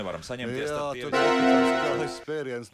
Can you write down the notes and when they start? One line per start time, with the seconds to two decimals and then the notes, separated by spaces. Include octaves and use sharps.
1.12 C4 F4 A#4 E5 F#5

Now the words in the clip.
nevaram saņemties. Jā, tad rekrutēts kājas spēriens